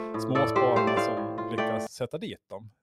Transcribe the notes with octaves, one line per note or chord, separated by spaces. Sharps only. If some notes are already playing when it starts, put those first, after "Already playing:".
Already playing: A3 F4 C5 F5
A2
A2 A4 D5
F4 G4 C5
A3 C5 F5
D5
A2 C5 F5
A2
F4
A3 D5 G5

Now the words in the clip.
småspararna som lyckas sätta dit dem.